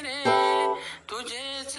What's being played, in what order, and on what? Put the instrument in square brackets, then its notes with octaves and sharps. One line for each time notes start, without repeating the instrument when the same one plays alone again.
[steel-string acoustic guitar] G4 A4 B4 E5